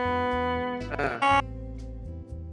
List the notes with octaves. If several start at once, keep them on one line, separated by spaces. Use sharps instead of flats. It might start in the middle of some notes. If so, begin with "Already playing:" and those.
Already playing: B3
C#4